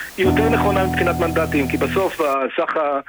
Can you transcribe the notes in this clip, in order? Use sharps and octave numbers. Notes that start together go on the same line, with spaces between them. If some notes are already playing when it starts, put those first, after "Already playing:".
E2 B2 D4